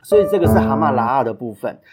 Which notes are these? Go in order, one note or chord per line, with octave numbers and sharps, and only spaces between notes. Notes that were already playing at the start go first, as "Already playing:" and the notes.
D5
A2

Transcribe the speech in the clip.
所以这个是蛤蟆、拉啊的部分。